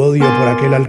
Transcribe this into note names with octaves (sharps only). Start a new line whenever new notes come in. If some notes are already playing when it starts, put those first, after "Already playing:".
B3 A#4 G#5 C6 D6 A6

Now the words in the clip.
odio por aquel al